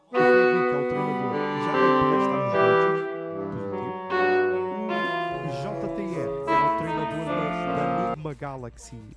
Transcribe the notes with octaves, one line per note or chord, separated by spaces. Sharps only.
B3 F#4
B3
G3
D3
C4 G4
G3
E3 G4
E3
G2
F#3
G2 F#4
F#3
E3 F4
C#3
E3
C#3
A3 E4
A3 D#4
F3 D4
A#2 C#4